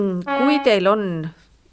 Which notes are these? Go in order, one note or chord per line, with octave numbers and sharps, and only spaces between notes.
C#4